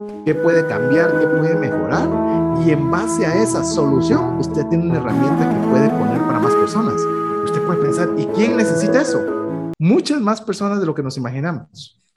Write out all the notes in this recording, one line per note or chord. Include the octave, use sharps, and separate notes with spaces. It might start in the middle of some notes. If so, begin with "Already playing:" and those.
Already playing: G#3
D#4
D#3 B4
D#3
G#3
D#4
D#3
D#3
G#3
D#4
E1 E4 G#4
A3
E2
B2
E1
A3
E2
B2
E1
A3
E2
B2
E1
A3
E2
B2
A1 C#4
A1
B3
A2 G#3
A3
G#3
A1 B3
A1
D#4
A2
G#4
G#3
A1 G#4
A1
A2
G#3
A1
A1
A2
G#3
A2 A4
A2 C#5
B4
E3
C#5
B3
A2 B4
A2 G#4
E3 C#4